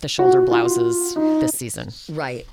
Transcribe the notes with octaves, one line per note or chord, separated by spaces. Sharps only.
F#4
F4
D#4